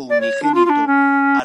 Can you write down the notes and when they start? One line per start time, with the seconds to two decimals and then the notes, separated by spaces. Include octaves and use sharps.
0.09 D5
0.20 C#5
0.42 D4
0.54 F4
0.65 F4
0.69 D4
0.87 C#4